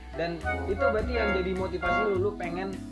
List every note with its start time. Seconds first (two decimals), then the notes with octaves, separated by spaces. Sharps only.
0.44 F2 C#3 G#3 C4 D#5 F#5
0.78 C#5 F5
1.12 F#2 F3 G#3 C4 D#4 C#5 F5
1.81 A#2 F3 G#3 D#4 C#5 F5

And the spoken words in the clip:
Dan itu berarti yang jadi motivasi lu lu pengen